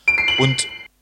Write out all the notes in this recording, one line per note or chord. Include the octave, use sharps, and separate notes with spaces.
D7
C7
F#7
C7